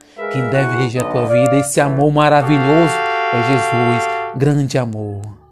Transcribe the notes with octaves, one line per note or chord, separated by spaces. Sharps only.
G#3 G#4 A#4 B4 E5 F5
E2 F#4 F#5
B1 D3 D#5
D5 F5
A2 E3 A3
F#4 G4 A4 F5